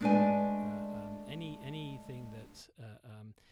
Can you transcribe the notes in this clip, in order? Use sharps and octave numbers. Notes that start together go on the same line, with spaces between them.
G#3 A3 D4 B4 D5 G#5